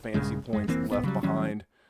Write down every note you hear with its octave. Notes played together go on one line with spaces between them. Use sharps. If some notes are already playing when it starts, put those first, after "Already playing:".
A#1 G2 C#3 G#3
F#2 G#3
F1 E3 A#3 C4
D1 A1 B3
C#3 F#3 G3
D#3 F#3 G3 C#4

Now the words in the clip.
fantasy points left behind